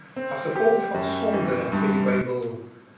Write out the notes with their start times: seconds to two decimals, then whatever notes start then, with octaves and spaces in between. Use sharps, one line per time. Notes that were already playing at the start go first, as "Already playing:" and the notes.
0.16 C4
0.56 G4
0.94 F#2
1.34 E3
1.72 G2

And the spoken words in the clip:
as gevolg van sonde, sê die Bybel,